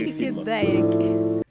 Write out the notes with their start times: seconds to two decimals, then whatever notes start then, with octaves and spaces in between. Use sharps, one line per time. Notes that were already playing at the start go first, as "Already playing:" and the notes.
Already playing: D#3 D#4
0.62 A2 F3 A3 D4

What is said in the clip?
Тільки фільмах. деякі.